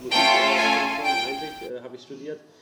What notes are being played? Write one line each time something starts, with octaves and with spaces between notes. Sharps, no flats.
A3 C#4 F4 A4 G5
G#5
G5